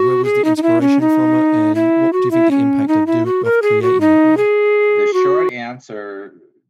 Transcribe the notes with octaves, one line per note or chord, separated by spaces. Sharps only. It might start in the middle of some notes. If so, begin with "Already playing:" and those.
Already playing: F#4
G#4
D#4
D#4
E4
C#4
D#4
E4
F#4
E4
C#4
D#4
E4
F#4
A#4
G#4
F#4
D#4
G#4
F#4